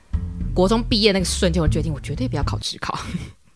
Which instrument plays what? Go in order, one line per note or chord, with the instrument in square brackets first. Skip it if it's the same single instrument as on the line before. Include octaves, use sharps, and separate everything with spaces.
[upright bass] F2
E1
C#2
A2
A#1
G#2